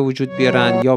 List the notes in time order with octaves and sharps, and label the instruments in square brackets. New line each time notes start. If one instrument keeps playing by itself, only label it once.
[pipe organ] E2 B2 F#3 C#5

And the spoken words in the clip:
وجود بیارن یا